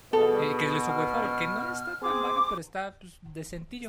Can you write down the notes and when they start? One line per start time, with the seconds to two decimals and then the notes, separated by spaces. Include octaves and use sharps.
0.13 B2 G#4 A4
0.88 F6
2.02 C4 G#4 D6